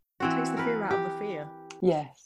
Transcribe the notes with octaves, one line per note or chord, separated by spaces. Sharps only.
E3 C4 F#4
A#4 B4
G4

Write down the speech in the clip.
takes the fear out of the fear. Yes.